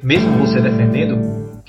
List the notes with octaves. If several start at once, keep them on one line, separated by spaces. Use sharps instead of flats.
A2 D3 G3 D4